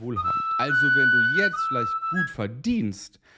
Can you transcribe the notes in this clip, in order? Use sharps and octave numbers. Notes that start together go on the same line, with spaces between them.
D#6
E6
F#6
D#6
E6
E6
G#6